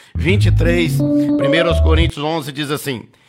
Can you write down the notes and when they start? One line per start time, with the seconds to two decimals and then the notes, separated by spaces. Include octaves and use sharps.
0.15 E2
0.29 G#2
0.44 G#1
0.65 B3
0.86 C#3
1.00 D4
1.29 D4
1.41 C#5
1.56 E5
1.71 D#2
1.94 B1